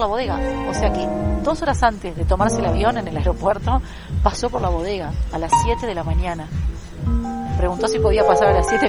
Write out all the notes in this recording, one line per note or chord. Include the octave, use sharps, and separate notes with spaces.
A#3 C#4 C5 G5 A#5
D#3 E3 F#3 G#3 F4
A#2 G3 A3 A#3
A#5
A#3
G5
C4 A4
A4 C5 C#5 E5 F5 G#5
G4 C6
G5 G6 G#6 C#7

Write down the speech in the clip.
la bodega. O sea que dos horas antes de tomarse el avión en el aeropuerto, pasó por la bodega a las 7 de la mañana. Me preguntó si podía pasar a las 7 de